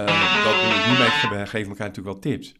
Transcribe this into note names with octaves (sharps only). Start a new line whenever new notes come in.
E3
F#3
G#3
F#3
A3
F#3
D3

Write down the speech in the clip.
dat doe ik niet, maar ik ge- geef elkaar natuurlijk wel tips.